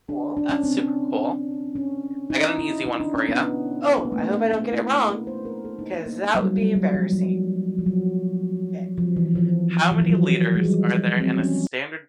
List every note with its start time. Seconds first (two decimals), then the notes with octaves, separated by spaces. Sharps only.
0.09 D4
0.37 D4
0.49 C#4
0.63 C4
1.76 C#4
2.30 D#4
2.58 E4
2.86 D#4
3.00 D4
3.14 C#4
3.29 B3
3.98 B3
4.05 A#3
4.12 A3
4.19 A#3
4.53 B3
4.72 E4
5.09 A#4
5.27 C5
5.45 A#4
5.65 A4
5.79 D#4
5.93 D#4
6.06 A#3
6.35 F#3
6.38 G3
6.58 G3
6.75 F#3
6.95 F3
7.13 F#3
7.79 F3
7.86 F#3
8.98 F3
9.16 E3
9.35 F3
9.92 E3
10.01 F3
10.09 F#3
10.55 G#3
10.65 G3
11.20 C4
11.39 C#4